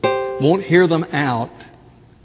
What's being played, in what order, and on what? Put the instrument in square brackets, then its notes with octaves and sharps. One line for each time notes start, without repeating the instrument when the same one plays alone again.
[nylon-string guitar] G4 C5